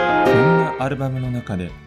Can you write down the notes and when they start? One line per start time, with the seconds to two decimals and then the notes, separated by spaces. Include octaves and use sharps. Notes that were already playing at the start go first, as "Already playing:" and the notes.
Already playing: F3 F4 G#4
0.09 D#4
0.26 C4 G4 A#4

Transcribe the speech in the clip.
そんなアルバムの中で